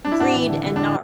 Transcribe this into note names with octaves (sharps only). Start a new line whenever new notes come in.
D4
E4
A2 D4 F#4
E3
D3
D3
A2 D4